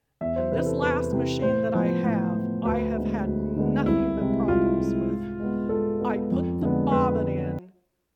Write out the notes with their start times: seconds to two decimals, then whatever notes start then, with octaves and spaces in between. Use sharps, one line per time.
0.21 E2 E5
0.36 C5
0.51 C3 E3 B4
0.66 A4
0.82 E2 B4
1.12 C3 E3
1.42 A2 C5
1.73 F3 B3
2.04 A2
2.34 F3 B3
2.65 D2 B4
2.96 D3 G#3 B3
3.26 D2
3.56 D3 G#3 B3
3.86 C2 E4
4.17 C3 G#3
4.48 C2 F4
4.78 C3 G#3
5.08 G#2
5.40 G#3 B3
5.69 G#2 A4
6.00 G#3 B3
6.31 F2
6.61 D3 G#3 B3
6.92 F2 B4
7.22 D3 G#3 B3